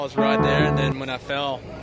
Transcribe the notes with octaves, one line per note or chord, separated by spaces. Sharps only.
A3
D2
D2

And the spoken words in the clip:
I was right there, and then when I fell,